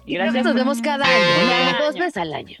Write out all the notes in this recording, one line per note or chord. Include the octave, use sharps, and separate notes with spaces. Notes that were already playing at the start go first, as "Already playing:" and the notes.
A#3
F3 C5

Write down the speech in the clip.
Y, gracias. nos vemos cada año, no como dos veces al año.